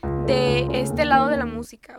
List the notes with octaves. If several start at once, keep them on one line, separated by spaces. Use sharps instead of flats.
C#2
C#3 A3
C#2
C#3 A3
D#2
D#3 A#3 C#4
D#2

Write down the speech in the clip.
de este lado de la música?